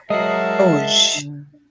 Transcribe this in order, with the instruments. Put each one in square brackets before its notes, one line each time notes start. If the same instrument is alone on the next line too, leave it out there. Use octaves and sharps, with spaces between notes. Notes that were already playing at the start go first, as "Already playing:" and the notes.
[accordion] F#3 A#4 [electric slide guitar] G#3 F#4 [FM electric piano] D#5 C7 [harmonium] E5 A5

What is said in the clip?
hoje.